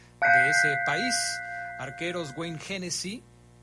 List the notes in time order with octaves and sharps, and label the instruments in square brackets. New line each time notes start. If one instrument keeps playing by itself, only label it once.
[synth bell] F5 F#6 G6 B6 C7